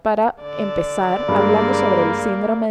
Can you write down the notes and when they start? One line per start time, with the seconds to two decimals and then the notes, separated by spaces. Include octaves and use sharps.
0.42 D3 D5
1.28 G2 G#3 A#3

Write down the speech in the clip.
para empezar hablando sobre el síndrome